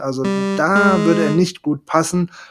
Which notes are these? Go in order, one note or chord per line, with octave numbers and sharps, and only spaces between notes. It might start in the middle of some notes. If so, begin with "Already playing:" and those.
G3
G#3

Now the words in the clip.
Also da würde er nicht gut passen